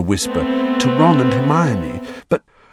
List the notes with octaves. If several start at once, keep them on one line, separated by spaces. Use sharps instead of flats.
A3 B3 C4